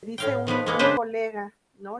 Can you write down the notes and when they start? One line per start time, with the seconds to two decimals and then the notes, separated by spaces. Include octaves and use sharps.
0.18 A2 F5 G5
0.47 D#3 F3 B3 B4
0.66 G#3 A#3 B3
0.79 C#3 F#3 D4 B4 C5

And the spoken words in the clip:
Dice un, colega ¿no?